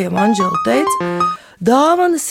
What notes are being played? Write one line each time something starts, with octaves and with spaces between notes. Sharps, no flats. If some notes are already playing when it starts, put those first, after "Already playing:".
G#5
C#6
D#6
G4
C6
F3
D#6